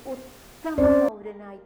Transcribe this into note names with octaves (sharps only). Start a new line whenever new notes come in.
C4 C#4 C5 D5